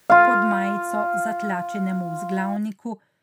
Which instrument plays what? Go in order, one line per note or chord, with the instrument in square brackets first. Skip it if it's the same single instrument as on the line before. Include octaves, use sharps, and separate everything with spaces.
[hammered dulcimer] F4 F5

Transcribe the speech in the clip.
pod majico zatlačenemu v zglavniku